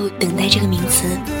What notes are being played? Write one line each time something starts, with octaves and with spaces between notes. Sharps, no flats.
B3
B3
G2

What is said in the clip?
等待这个名词，